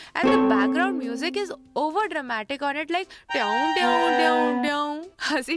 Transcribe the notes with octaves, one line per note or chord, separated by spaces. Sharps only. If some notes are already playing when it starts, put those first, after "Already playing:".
C4 A4 C#5
G5 A#5
B3